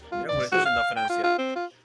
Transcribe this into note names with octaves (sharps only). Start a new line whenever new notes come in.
F4
D5
F#4
F5
G5
F4
F4
C4
F4